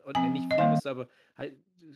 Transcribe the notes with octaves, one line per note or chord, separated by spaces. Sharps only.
F3 C4 G#5
D#5
D#3 G3 A#3 F5